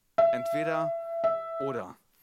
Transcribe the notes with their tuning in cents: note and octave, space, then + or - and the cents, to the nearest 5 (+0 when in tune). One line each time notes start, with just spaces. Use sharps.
E5 +25
E5 +0